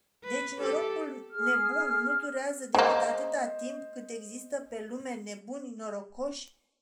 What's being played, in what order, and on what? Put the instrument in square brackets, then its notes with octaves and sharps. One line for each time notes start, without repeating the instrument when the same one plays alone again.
[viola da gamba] B4
G4 A4
[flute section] G#4 F6
[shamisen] G#3 A#3 [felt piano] C5 D#5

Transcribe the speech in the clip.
Deci norocul nebun nu durează decât atâta timp cât există pe lume nebuni norocoși?